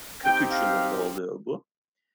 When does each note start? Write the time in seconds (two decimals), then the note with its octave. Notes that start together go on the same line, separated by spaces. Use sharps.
0.23 C4 D#4 G4 G5
0.51 F5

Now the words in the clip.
43 yılında oluyor bu.